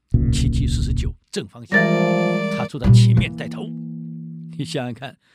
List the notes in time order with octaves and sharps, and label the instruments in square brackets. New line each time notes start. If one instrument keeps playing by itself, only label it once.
[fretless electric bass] D1 B1 A#2 C#3
[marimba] E3 A6 A#6 [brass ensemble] F3 [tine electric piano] G3 G#3 A#4 [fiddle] D5
[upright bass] A#2 G3
E3 A#3